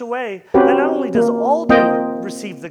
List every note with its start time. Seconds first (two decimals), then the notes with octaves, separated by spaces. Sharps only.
0.54 C4 C#4 F#4 G4 B4
1.15 A#3
1.69 A#3 C4 F4 D#5 G5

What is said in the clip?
a way that not only does Alden receive the